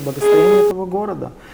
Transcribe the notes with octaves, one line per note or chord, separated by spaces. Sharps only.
G#4